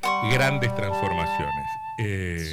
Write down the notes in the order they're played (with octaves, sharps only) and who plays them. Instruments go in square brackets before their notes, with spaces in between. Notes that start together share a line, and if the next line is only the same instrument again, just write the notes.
[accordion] G3 [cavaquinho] F#5 C6 C#6
[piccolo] A5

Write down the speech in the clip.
grandes transformaciones. Eh...